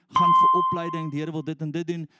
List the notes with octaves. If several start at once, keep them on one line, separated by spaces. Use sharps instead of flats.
C6